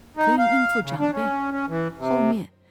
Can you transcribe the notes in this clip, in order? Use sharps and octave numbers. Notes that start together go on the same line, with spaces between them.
D#4
F5
C#3
D4
C#4
C#4
E3
C3